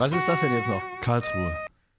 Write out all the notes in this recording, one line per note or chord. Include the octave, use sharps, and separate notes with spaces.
F#4
D#5